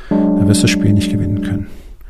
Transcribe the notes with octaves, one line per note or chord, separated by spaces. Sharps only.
F#3 G#3 D4